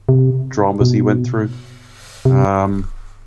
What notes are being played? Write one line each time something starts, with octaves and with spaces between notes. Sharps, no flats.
C3
B2
C3